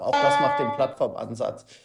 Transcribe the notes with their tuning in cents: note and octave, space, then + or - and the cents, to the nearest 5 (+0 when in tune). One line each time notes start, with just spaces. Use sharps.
D4 -40